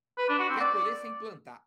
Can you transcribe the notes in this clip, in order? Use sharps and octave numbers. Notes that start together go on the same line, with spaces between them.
B4
D4
F#4
C4
D5